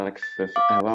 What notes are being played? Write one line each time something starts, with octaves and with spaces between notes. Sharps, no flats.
A6
F5 D6